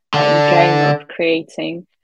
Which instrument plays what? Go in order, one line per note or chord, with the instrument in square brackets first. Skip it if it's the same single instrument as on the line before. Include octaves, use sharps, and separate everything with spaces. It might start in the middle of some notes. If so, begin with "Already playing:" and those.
[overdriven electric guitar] D3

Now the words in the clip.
uh, game of creating